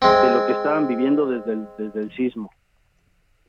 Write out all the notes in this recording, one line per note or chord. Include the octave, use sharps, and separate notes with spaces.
G#3 C4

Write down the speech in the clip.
de lo que estaban viviendo desde el, desde el sismo.